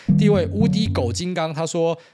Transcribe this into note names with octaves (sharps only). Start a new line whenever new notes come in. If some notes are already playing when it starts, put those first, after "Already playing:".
D#3 G3 A#3
F#2
D3 F#3 A#3
F#2